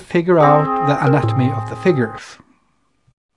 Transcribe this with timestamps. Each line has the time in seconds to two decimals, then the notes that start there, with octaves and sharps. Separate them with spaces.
0.40 C4 G#4
1.07 A#4
1.23 A2